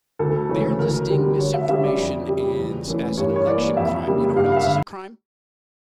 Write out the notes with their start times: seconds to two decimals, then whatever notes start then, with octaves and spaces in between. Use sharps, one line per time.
0.19 D2 A4
0.49 C#3 E3 A3 C#4
0.79 D2 A#4
1.08 D3 G3 A#4
1.39 D2 C#5
1.54 E5
1.69 D3 G3 C#4 E5
1.83 D5
1.98 F2
2.28 C#3 G3
2.58 E2
2.87 E3 A3 C#4
3.17 G2 C#5
3.26 A#4
3.36 C#5
3.47 E3 A#3 D5
3.77 F2 E5
4.07 C#3 G3 A#3
4.36 G2 F5
4.52 F5
4.56 E5
4.67 D3